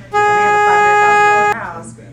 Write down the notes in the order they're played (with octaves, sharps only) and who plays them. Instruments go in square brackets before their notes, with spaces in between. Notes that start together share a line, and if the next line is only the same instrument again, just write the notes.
[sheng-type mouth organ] G#4